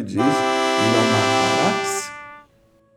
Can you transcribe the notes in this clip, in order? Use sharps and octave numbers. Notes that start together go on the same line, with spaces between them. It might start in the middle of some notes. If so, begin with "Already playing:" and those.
C4 D4 E4 G4